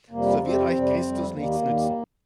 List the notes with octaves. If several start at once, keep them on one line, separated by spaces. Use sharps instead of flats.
F2 C3 G3 A#3
F2 C3 G3 C4
F2 C3 G3
F2 C3 G3
D#2 D#3 G3 A#3
D#2 D#3 G3